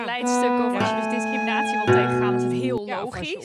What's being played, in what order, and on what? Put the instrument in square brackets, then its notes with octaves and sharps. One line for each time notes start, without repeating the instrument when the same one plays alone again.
[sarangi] B3
[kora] A3 [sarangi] G#5
[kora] B2 F#4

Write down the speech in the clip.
beleidsstukken of Ja. als je dus discriminatie wil tegengaan, is het heel Ja, of als logisch.